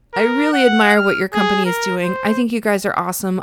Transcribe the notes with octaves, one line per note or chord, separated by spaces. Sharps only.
A#4
F#5
F6
G#4
A#4
C5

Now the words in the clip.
I really admire what your company is doing. I think you guys are awesome.